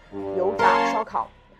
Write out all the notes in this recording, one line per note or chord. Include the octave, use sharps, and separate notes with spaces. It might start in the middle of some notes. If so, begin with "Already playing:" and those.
G2
F#3 A#3 C#4 A#4 C#5 A5 C6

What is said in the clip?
油炸、烧烤、